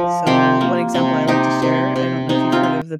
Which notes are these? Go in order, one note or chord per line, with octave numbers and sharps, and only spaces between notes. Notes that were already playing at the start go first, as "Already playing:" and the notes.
Already playing: F3
C3 G4 C5
A#3
C3
C3 D#4 G4
C3
C3
C3 D#4
C4 F4
C4